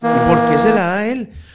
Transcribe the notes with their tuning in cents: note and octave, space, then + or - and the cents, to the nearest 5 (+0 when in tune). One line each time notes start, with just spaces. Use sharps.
E3 -20 A#3 +15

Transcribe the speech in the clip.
¿Por qué se la da a él?